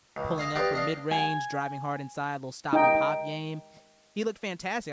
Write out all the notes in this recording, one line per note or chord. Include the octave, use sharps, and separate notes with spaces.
C#2
D#5 F5 G#5
G4 B4 D5 D#5 F5
D4 D#5 F5
G#5
D#4 G5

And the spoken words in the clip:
pulling up from mid range, driving hard inside, little stop and pop game. He looked fantastic.